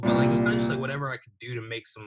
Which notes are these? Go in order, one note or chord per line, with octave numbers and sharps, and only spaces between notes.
C2 A#2 G3